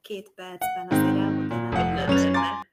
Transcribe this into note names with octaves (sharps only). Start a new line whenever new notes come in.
F#5
G#2 D#3 C4
A#2
F1 F3 F#5
F#2 C#4 B4 F7
G#5 A#5 C6 D6 A6